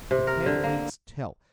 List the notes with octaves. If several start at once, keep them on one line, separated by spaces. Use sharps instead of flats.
C3
A#4
D3
A#3